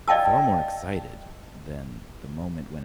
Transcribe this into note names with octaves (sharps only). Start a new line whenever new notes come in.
D5 D#5 F5 G5 A5 E6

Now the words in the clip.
far more excited than the moment when